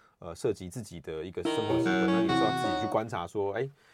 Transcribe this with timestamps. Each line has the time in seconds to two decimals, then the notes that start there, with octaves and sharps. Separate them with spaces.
1.45 D#3 E4
1.70 B2 E4 G4 C#5
1.85 F#2 F#3
2.08 C#4
2.29 E2 C3 F#4
2.64 D#4 C#5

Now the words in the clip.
呃涉及自己的一个生活习惯。那你有时候要自己去观察说，哎。